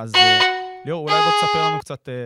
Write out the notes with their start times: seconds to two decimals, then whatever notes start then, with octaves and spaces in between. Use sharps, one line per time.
0.14 F#4
1.08 G#4